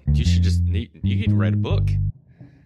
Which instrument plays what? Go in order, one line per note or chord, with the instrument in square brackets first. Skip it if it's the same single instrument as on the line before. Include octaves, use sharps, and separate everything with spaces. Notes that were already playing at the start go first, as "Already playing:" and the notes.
[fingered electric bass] D2
F2
G2
G#2
G1